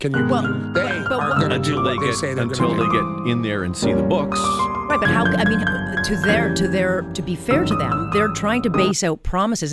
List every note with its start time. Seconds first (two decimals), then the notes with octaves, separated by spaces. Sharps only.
0.14 G#2 D#3 G#3 B3 F#6
0.44 F6
0.75 F6
0.91 G6
1.06 F6
1.21 D#6
1.31 F6
1.36 G1 G2 D#3 G3 E6
1.77 D6
1.98 C#6
2.60 G2 E3 G#3 C4 C6
2.81 D#6
2.90 D6
3.82 C2 A#2 G3 A#3 C#4
4.32 D#6
4.44 D6
4.59 C6
4.75 C6
4.90 D6
5.05 G1 F#2 D3 F3 G#6
5.25 G6
5.46 G#6
5.67 G6
5.97 G#6
6.24 G6
6.28 F2 C#3 E3 G3 A#3 G#6
7.51 A1 G#2 D#3 F#3 E6
7.71 D#6
7.92 E6
8.12 D#6
8.74 C3 D#3 G#3 D#6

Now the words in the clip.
Can you believe but- they but are what- going to do what they they, get say they're until going to do until they do? get in there and see the books. Right, but how? I mean, to their to their to be fair to them, they're trying to base out promises,